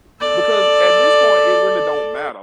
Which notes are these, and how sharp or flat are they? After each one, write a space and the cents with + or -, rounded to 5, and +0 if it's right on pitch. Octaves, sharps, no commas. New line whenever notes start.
A4 +0 D5 +10